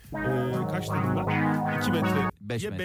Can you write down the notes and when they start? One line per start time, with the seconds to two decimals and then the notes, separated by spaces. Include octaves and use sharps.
0.12 C#3 G#3 D#4
0.50 G#2 D#3 F#3
0.88 G#2 D#3 F#3
1.26 G#2 D#3 G#3 B3
1.63 G#2 D#3 G#3 B3
2.01 G#2 F#3 D#4 F#4 C#5